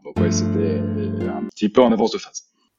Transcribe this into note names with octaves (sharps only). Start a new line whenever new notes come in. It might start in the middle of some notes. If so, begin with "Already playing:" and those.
G2 F3 A3
G3 D4 F4